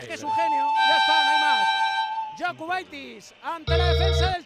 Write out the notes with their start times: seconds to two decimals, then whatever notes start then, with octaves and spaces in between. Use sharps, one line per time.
0.24 A5
0.77 G5
3.67 D#2 C#3 A#4 E5